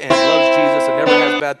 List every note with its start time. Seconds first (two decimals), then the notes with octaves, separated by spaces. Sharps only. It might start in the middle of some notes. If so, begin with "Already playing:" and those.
0.10 C4 E4
1.06 B3 D4